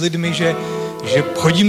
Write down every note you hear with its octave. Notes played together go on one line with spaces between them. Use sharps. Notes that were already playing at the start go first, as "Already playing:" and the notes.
G#3 A#3
E3 A3 F#4
A#2 C5
E4 F4
F#3 F4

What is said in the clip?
lidmi, že, že chodím